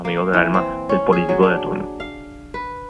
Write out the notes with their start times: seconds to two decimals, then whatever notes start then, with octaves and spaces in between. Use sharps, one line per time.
0.05 A#3
0.33 E3
0.54 C4
0.89 C#4
1.13 G#4
1.29 F#3
1.43 D4
2.00 F5
2.54 B4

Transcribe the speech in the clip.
amigos del alma del político de turno.